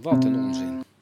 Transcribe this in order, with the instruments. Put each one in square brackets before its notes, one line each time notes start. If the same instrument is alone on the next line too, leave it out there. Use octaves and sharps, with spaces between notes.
[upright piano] C3